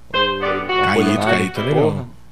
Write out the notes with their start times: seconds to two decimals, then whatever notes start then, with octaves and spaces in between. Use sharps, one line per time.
0.13 C5
0.41 D3 G3 B3 D5
0.69 F#4
0.97 A2 E3 B3
1.26 F#4
1.54 B2 G3 C4 E4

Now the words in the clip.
O, o Caíto. Caíto é legal. Porra.